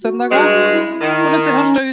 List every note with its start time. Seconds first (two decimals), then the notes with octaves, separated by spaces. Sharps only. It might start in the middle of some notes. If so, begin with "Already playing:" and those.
0.03 F#4
0.31 G2 G#3
0.72 E4
1.01 D#3
1.57 C#4